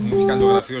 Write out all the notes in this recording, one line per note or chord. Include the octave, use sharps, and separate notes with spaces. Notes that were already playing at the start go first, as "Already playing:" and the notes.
Already playing: B2 G#3
G4
G4